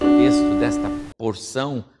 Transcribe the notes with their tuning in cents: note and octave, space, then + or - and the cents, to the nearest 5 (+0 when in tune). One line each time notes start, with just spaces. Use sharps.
D4 +0 F#4 +0